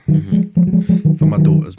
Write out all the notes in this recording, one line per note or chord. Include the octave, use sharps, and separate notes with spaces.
D#3 F#3
F3 G#3
F3 G#3
F#3
F3 G#3
F3 G#3
D#3 F#3
D#3 F#3
D#3 F#3